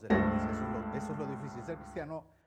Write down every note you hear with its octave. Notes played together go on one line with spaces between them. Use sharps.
C#2 G2 A3 A4 C5 A#6